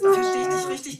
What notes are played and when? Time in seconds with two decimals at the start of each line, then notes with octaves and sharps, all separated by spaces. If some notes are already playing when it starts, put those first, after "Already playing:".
0.01 G4
0.13 F#4